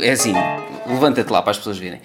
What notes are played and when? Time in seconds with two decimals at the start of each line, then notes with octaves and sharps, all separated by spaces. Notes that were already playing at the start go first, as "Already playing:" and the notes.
0.19 G#4 C#5 D5 G5
0.34 D3 A3 D#5 F5 G#5 A5
0.58 G#4
0.74 A3
0.87 C#3 A3 F4